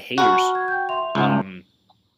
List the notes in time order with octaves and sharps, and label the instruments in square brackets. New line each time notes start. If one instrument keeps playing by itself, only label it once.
[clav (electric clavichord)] F#4 [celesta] A5 B5 F6
[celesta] G#6
G5 G6
E5 C6 F7
[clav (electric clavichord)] C#2